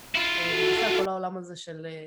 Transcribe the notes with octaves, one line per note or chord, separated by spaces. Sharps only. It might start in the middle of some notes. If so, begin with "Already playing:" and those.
E4 F4
F#4 A4